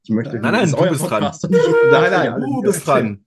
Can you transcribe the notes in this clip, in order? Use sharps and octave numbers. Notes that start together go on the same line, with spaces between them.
A#4
B4
F4
A#4